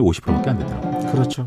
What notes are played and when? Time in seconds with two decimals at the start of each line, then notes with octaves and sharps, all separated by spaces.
0.27 G3 B3
0.38 F3 A3
0.60 C3 E3
0.71 B2 D3
0.82 D3 F3
0.92 D3 F3
1.04 D3 F3
1.14 D3 F3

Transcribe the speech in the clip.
50%밖에 안 되더라고요. 그렇죠.